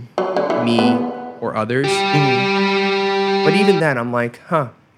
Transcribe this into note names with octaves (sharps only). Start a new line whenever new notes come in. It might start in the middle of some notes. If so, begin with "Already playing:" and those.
F#3
D3
E3
B3
G3 G4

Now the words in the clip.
me or others. Hmm. But even then, I'm like, huh,